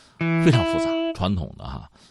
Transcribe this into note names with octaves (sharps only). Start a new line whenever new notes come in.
E3
E4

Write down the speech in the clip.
非常复杂、传统的哈，